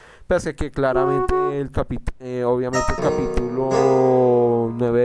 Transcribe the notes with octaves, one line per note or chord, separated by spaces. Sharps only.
F#4
F#4
D#5 E5 A#5
B1 D#3
G#3 A#3 B3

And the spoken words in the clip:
Pese que claramente el eh, obviamente el capítulo 9